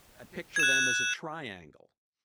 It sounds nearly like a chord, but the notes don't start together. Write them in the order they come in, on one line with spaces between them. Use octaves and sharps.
G#6 E7 F#6